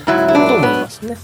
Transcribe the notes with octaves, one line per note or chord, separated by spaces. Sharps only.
G#2 F#3 E4
E4
D4
B3